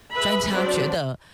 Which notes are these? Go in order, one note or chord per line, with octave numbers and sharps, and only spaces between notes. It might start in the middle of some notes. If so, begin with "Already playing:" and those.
G#4 B4 E5 B5
F#3 C4 D4 C5 D5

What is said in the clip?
专家觉得，